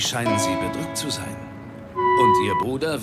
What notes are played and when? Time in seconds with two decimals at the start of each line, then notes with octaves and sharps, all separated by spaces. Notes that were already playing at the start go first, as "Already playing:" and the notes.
0.26 C#4 E4
1.97 F#4 B5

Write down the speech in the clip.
scheinen Sie bedrückt zu sein. Und Ihr Bruder